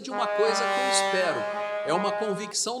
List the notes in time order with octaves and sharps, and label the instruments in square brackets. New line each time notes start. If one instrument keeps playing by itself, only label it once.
[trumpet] G#3
G3
G#3
G#3
G#3